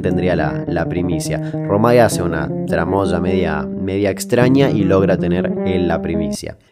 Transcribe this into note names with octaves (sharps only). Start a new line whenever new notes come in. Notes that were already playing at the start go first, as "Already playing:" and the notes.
Already playing: G2 D3
F#3
D#3
D3
D#3
D3
D#3
D3
D#3
D#3
D#3
F2 C#3 E3
E3
F3
F#3
F#3
G3
G3
G2 D3 E3
D#3
E3
F3
F3
F#3
G#3
G3
G#3